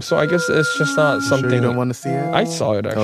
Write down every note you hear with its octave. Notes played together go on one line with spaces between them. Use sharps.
F6
B4
C#4
E3 F5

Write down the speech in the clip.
So I guess it's just not Sure something. you don't want to see it? I saw it actually.